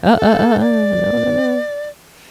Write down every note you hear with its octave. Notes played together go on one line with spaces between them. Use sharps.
A4
D5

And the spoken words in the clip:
Uh, uh, uh, uh, no, no, no.